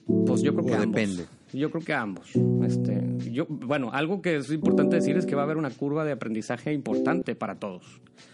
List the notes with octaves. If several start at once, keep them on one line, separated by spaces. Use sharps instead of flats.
A2 F#3 A3
B2 F#3 B3
G3 B3 D4 F#4
C4 E4 G4